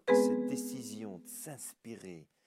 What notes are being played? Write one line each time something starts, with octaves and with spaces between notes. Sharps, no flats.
G#3 B3 C4 G#4 B4